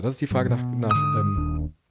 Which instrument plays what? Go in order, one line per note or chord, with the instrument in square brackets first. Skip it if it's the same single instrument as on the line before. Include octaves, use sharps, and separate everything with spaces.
[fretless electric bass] G#2 F#3
B2
[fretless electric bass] G#2 D3 [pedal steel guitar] D#6
[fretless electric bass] D#1 D#2 D4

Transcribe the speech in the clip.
Das ist die Frage nach, nach ähm,